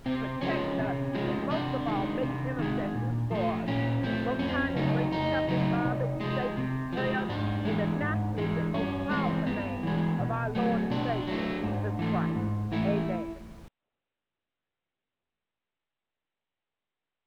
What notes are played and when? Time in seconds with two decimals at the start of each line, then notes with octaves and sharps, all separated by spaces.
0.06 C3 C4
0.41 F3 G#3 C#4
0.79 C3
1.15 F3 G#3
1.50 C3 D4
1.87 D#3 G#3
2.23 C3
2.59 D#3 G#3
2.95 A#2
3.31 F3 A3
3.68 A#2 C#4
4.03 F3 A3 C4
4.39 F2 C#4
4.49 C4
4.58 C#4
4.75 C#3 F#3 A3 D#4
5.12 F2 D#4
5.48 C#3 F#3 A3 D#4
5.84 C3
6.21 F3 G#3
6.57 C3
6.93 F3 G#3
7.29 G#2 D4
7.65 E3 G#3
8.01 G#2
8.38 E3 G#3
8.74 G2 C#4
9.10 E3 G#3 C4
9.46 G2 B3
9.83 E3 G#3
10.19 B2
10.55 F#3 A3
10.90 B2 D4
11.27 F#3 A3
11.64 G#2
11.99 E3 A3
12.36 G#2
12.72 E3 A3 E4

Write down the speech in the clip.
protect us, and most of all, make intercessions for us. Most kind and gracious Heavenly Father, we say these prayers in the matchless and most powerful name of our Lord and Savior, Jesus Christ. Amen.